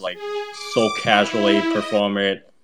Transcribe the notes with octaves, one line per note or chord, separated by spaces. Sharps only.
G#4
D6
E4
D#5